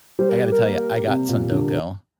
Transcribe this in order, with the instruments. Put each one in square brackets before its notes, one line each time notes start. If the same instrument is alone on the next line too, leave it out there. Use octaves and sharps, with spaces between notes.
[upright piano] G3 [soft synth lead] C5
[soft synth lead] A#4
G4
A#4
[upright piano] A#3
C3
A#2
D3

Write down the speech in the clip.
I got to tell you, I got Tsundoko.